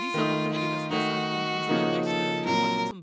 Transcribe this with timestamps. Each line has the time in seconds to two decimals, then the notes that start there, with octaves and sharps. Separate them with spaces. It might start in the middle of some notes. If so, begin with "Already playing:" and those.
Already playing: F4
0.14 D#3 A3 D#4
0.53 F4
0.91 D#3 A3 D#4 F#4
1.69 C#3 F3 A#3 D#4
2.06 A4
2.46 A#2 F#3 C4 A#4